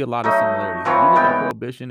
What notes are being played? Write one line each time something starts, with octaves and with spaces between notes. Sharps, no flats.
F#3 A3 D#4
E3 F3 C4 C#5
G#2 B3 G5